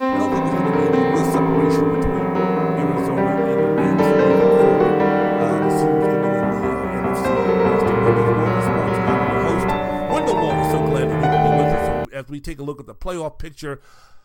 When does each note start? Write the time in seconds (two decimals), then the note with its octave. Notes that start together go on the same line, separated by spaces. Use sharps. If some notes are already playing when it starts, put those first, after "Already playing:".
Already playing: C4 C5
0.12 G2
0.32 A1
0.52 F#3
0.65 A4
0.73 G2 A#4
0.93 C4
1.13 A1
1.34 A1
1.46 A#4
1.54 G2 A4
1.74 G2
1.94 C4
2.15 F#3
2.35 F#3 A#4
2.56 A1
2.76 G2
2.97 A1
3.17 G3 G4
3.38 A#3
3.58 D#3
3.78 F#2
3.98 G3 A4
4.19 F#2 C5
4.30 A#4
4.39 A#3 A4
4.50 A4
4.59 D#3 G4
4.80 A#3 F#4
5.00 G3
5.20 A#3
5.41 D#3
5.51 F#4
5.62 G3 G4
5.82 D#3
6.02 G3
6.23 G3
6.43 C2
6.63 C2
6.83 F#3
7.04 C2
7.24 C2 C5
7.36 A#4
7.44 F#3 A4
7.60 A#4
7.65 C2
7.85 A#2
8.06 A#2
8.27 A#2
8.46 F#3
8.67 C2
8.87 F#3
9.07 C2
9.27 C2
9.48 F#3
9.68 D4 A5
9.89 D4
10.09 D#3 A5
10.17 A#5
10.24 A5
10.30 A3 A#5
10.37 A5
10.50 D#2 G5
10.70 A3
10.91 A3
11.12 D#2
11.23 F#5
11.32 A3 G5
11.52 D4
11.72 D#2